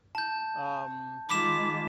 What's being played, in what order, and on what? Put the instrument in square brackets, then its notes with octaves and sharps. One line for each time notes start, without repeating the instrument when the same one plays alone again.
[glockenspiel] A5 G6
[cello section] D#3 G#3 F4 [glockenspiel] B5 B6 E7 [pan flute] D6